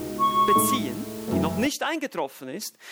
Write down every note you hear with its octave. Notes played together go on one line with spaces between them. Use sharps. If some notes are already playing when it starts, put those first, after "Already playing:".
Already playing: C#2 B2 G#3 D#4
C#6
A2 G#3 D#4 A4
F#1 F#2 E3 A3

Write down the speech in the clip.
beziehen, die noch nicht eingetroffen ist.